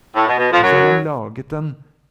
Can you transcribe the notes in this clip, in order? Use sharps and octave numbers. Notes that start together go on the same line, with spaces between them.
A2
B2
B2
F2 F3
F#2 F#3